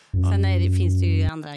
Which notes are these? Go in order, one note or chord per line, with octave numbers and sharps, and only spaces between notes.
F#2